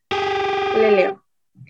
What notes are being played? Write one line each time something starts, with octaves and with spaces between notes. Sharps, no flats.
G4 G#4